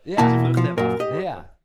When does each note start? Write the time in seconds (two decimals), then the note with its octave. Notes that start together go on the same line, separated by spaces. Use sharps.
0.18 E2 B2 A#3 E4 A5
0.57 F3
0.78 F#2 A#2 A#4
1.00 G4 D#5